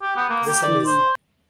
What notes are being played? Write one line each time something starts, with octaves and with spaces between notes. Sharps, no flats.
G4
B3
A#3
G4
D5
C5